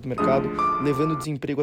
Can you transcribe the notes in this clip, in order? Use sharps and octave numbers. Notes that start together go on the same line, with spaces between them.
D2 D3 F3 G#3 D#6
D6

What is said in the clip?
do mercado, levando o desemprego